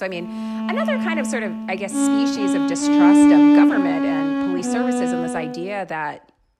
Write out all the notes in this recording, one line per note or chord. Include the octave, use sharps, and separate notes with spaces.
A3
C#4
C#4
D4
C#4
B3